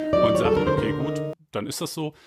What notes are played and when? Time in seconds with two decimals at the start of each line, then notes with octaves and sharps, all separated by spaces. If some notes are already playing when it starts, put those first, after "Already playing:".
Already playing: D#4
0.13 F#3 D5
0.34 G3 C#5
0.45 A4
0.56 D3 A#4
0.67 C5
0.78 D3 A#4
1.00 D#4